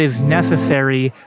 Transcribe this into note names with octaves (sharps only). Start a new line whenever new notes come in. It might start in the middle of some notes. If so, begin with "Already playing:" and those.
A2 F3 A3 C4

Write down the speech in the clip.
is necessary